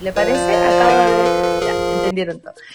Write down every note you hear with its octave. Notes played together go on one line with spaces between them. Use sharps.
F3 B4 C#5
C5 D5
C#5 D#5
C5 D5
B4
A#4 C5
G#4 A#4
A4 B4
A4 B4
F3 G#4 A#4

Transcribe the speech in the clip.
¿Le parece? Acaba de... Ya, entendieron todo.